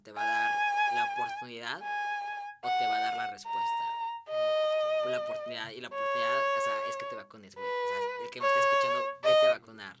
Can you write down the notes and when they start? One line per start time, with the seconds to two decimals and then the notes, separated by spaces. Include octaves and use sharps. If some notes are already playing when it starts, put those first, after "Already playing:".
0.19 G#5
1.84 G#5
2.65 F#5
3.48 A#5
4.30 D#5
5.94 C#5
7.59 B4
8.42 C#5
9.24 D#5